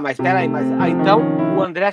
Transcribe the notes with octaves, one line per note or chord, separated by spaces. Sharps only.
C3
A3
C4
F3
D#3
C#4
E4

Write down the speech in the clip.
mas peraí, mas ah, então o André